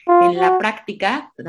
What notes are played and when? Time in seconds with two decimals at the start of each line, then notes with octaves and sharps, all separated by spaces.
0.08 F4
0.38 F#4